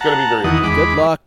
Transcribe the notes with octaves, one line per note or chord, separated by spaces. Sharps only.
F#5 A5 A#5
E2 D#3 E3 F#5 D#6
E2 G#3 B5 D6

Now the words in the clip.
going to be very interesting. Good luck